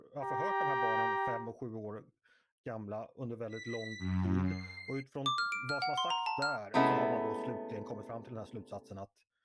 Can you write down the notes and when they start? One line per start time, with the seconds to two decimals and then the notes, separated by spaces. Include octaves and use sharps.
0.22 G4 G5 A#5
3.48 B6
3.98 F#2
4.44 C7
5.26 D6
5.38 F6
5.52 D7
5.69 F6
5.82 F#5
5.97 C6
6.10 A#5
6.26 A5
6.42 F6
6.74 C3 G#3 A3 B3 C#4 E4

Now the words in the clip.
har förhört de här barnen fem och sju år gamla under väldigt lång tid. Och utifrån vad som har sagts där så har man då slutligen kommit fram till den här slutsatsen att